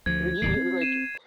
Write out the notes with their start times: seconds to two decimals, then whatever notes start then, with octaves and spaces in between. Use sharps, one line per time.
0.06 D2 F3 G#6
0.42 D1 E2 D#3 C7
0.56 C4
0.82 D#7 E7